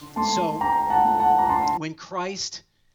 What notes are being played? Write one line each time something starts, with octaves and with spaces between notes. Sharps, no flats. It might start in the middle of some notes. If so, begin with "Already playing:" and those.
Already playing: D3 C6
A3 A5 C6
D3 G5 A#5
F#5 A5
A3
F#5 A5
A#5
D3 A5 C6